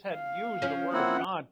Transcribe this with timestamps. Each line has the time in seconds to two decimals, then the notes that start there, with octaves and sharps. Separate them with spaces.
0.14 F5
0.62 F3 C#4
0.93 A#3 C4 E4 F#5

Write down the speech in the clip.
had used the Word of God